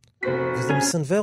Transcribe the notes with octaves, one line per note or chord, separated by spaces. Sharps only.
F1 F#4 C5 B6
C#4 G#4 G#5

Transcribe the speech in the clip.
וזה מסנוור